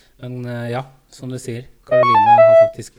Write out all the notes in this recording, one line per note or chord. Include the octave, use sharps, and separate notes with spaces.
D#5
C#6
A5
G#5
E5